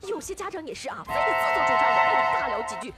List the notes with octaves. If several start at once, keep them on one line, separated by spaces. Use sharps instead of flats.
C5 E5 F#5 A5 A#5 C6